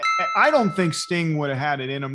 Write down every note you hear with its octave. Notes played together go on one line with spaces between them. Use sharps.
E6 C7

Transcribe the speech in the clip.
I don't think Sting would have had it in him.